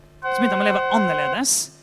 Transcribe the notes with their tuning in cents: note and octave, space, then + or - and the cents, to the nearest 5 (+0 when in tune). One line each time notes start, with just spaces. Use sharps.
C5 +0 F#5 +30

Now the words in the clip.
Så begynte de å leve annerledes.